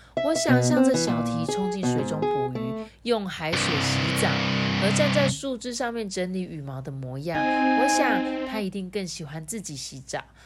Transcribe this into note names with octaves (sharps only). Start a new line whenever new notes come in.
E5
E5
B2
C4
E3
A#2
G#4
B2
G#2
G#4
A3
C2 G2
C4 D#4 G#5